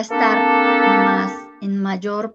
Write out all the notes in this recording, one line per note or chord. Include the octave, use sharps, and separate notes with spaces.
A#3 C4 D4 G4 A4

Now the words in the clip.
estar más en mayor